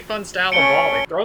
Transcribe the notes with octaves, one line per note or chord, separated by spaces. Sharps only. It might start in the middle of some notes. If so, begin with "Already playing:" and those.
A3 C#4 C#7 D7 G7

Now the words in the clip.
fun style of ball. They throw